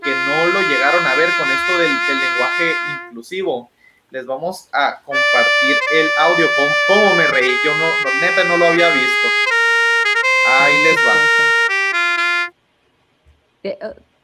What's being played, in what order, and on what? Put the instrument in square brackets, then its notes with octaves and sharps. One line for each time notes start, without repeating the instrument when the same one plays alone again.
[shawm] F4
D5
C5
D5
G#4
G4
G#4
G4
G#4
C5
A#4
G#4
A#4
C5
A#4
G4
F4
F4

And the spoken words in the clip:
que no lo llegaron a ver con esto del, del lenguaje inclusivo, les vamos a compartir el audio. ¿Cómo, cómo me reí? Yo no, no, neta no lo había visto. Ahí les va. Te- eh,